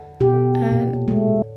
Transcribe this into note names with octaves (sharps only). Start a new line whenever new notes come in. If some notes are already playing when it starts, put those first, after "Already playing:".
B2 G4
A#2
G#3 A3